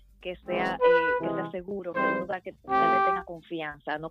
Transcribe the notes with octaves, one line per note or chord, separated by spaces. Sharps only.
C#3 E3 G#3 C4
B4
C3 E3 G#3
G#2 E3 G3 C4 C5
A2 E3 A3 C4 G4